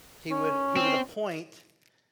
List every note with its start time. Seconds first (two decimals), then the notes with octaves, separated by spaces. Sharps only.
0.31 C#4
0.76 C4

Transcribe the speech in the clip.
He would, he would appoint